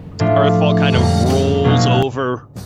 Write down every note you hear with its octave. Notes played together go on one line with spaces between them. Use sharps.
A2 F3 A3 D4 F4
F2 D3 G3 A#3
B2 F#3 A#3 D#4 F#4